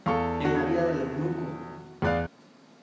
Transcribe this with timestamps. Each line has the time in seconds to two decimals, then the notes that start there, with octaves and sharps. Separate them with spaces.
0.06 E2 A4 F5 C#6
0.45 F#4
2.02 E2 G#4 D5 F5 F#6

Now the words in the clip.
en la vida del eunuco.